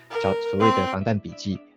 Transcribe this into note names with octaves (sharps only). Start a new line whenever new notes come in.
A#4
C4 C6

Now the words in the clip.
叫所谓的防弹笔记，